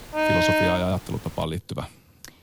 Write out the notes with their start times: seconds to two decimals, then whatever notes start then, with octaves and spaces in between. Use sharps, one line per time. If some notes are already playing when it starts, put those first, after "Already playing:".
0.15 D#4